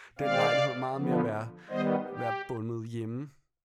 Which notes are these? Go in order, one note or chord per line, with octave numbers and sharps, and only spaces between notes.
D#3 G#3 C4 D5 F5
D3 F3 B3
D#3 G3 B3 C5 D#5
G4